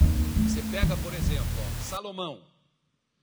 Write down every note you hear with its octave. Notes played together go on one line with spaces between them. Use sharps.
D#2 C4
A3 C#4
D#3
D#1 E2